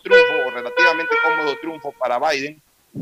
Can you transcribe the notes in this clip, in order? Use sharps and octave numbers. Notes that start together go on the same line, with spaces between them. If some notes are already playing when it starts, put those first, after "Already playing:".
B4
B4
A#4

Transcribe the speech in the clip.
triunfo o relativamente cómodo triunfo para Biden,